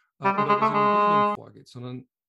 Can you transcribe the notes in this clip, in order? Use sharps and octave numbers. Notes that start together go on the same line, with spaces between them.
G3
G#3
G#3
A3
G#3